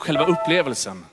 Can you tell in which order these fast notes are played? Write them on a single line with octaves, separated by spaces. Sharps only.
E5 E6 A5